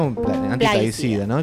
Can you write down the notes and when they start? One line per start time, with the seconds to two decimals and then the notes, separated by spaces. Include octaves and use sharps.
0.17 A#3
0.25 C4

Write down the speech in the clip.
antiplaguicida, ¿no?